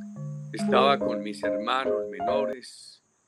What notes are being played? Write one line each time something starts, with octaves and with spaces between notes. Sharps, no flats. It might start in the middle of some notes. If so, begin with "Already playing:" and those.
Already playing: G#3
D3
G#3
G#4
G4 A#4
D4 C5 D#5
D4 C5 D#5
G#4 C5 D#5
F5
A#3 C5 D#5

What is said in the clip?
estaba con mis hermanos menores.